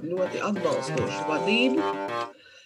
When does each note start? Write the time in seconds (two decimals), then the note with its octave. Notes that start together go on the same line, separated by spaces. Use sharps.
0.17 G2
0.26 A#2
0.56 A#2
0.71 C3
0.87 D#3
0.97 C3
1.07 G2
1.77 G2
1.93 G2
2.08 A#2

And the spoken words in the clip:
ļoti atbalstošu vadību.